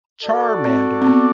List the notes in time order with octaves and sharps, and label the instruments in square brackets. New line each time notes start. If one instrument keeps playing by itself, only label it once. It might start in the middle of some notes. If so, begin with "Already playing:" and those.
[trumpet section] F#4 A4 D5
[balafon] C4
C4
B3